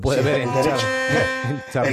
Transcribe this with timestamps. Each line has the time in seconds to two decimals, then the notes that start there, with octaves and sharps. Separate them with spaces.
0.18 C4
0.44 B3
0.71 C4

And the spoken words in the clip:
puede Sí, ver el en, derecho. Char- en Charlón.